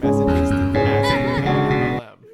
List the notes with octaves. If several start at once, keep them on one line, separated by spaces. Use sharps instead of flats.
G#2 C#3 G#3 C#4 G#4 C#5
E2
F#2
G#2 C#3 G#3 C#4 G#4 C#5
B2
D3
C#3 G#3 D4 F#4
B2